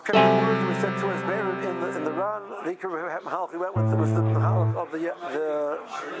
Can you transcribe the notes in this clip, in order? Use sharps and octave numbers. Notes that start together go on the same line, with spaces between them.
C3 F#3 G3 A4 E5 G#5
A2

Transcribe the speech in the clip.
cryptic words, and we said to Esberim in the in the Ran. The Mahalach we went with was the Mahalach of the the